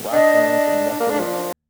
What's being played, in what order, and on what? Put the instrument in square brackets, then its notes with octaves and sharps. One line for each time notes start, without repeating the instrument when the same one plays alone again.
[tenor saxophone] D4 [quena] D#5
[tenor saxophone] D4
A#3
D4
F3